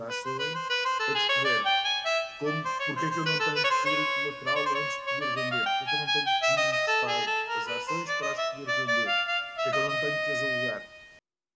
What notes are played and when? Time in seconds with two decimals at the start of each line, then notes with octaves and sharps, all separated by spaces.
0.10 B4
0.25 C5
0.39 B4
0.55 C5
0.70 B4
0.85 C5
1.00 A4
1.15 G#4
1.29 C#5
1.45 D5
1.65 G5
1.85 G#5
2.05 E5
2.45 D5
2.65 C5
2.80 C#5
2.96 C5
3.11 C5
3.26 B4
3.40 A4
3.56 B4
3.64 C#5
3.70 C5
3.85 C#5
4.47 D5
4.55 C#5
4.66 C5
4.75 C#5
5.07 C#5
5.21 D5
5.36 D#5
5.51 F5
5.66 G5
5.87 G#5
6.07 G#5
6.27 G5
6.42 E5
6.57 D#5
6.72 D#5
6.87 A4
7.08 G#4
7.26 A4
7.48 A#4
7.67 B4
7.88 C5
8.08 D5
8.22 D#5
8.38 E5
8.68 D5
8.88 D5
9.07 F5
9.28 F5
9.58 E5
9.73 D#5
9.88 D#5